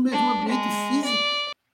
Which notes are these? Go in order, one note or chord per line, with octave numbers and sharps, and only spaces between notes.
D4
G#3
D5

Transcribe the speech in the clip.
mesmo ambiente físico,